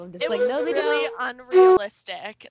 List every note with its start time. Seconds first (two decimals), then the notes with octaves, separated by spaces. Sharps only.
0.20 B4
0.29 A#4
0.38 B4
0.57 B4
0.66 A#4
0.75 G4
0.83 A#4
1.53 F#4